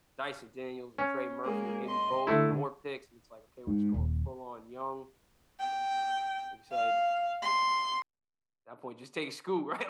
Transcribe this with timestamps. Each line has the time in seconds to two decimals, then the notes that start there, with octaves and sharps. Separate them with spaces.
0.98 C#4
1.44 G#3 A#3 G#4
1.85 D#5 C6
2.27 D3 A3 E4
3.67 G#2
3.94 D#1
5.60 G5
6.71 F5
7.42 C6